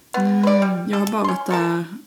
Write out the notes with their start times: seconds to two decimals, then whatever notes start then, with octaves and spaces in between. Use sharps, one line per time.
0.14 B3
0.43 B4 D5
0.62 G3
0.93 A4
1.24 C#4 C6
1.50 A4 A#4 A5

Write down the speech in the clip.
Mm. Jag har bara varit där